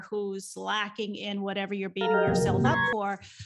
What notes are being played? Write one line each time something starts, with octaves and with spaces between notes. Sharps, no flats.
A4 F5 A#5 F6
G4 G#4 D#5 G5
C#3 F3 F#3 A#4
G#2 C3 F#3 A#3 G4
B4 A#5 C6 C#6 G#6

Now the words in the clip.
who's lacking in whatever you're beating yourself up for.